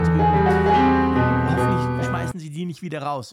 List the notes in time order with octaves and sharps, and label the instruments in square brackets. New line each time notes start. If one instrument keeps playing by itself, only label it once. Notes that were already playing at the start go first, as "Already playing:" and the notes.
Already playing: [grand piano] E2 A4
G#4
G3
F#4
G#4
C4 G4
B2
B2
B3